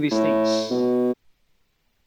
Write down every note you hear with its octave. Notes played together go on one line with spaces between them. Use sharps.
A2
B2